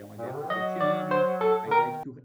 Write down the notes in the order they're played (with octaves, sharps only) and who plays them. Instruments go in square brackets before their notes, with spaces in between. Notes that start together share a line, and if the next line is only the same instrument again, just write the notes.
[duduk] A#2
C3
D3
D#3
[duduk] F#3 [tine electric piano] D#5
[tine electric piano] D5
C5
A4
[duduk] D3
[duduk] D#3 [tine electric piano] A#4